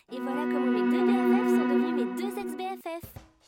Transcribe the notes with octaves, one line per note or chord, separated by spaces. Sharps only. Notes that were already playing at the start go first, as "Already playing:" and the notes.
B3 F#4